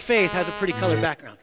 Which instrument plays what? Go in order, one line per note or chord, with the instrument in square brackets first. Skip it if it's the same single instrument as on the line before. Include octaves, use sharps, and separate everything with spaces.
[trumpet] G#3
[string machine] A2 F#5 A#6 [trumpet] B3